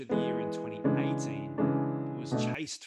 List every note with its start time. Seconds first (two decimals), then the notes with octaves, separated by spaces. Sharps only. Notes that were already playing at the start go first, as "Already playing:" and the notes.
0.09 E3 G#3 B3
0.84 C#3 E3 G#3 D4
1.58 C#3 E3 G#3 D4
2.32 B2 A3 D4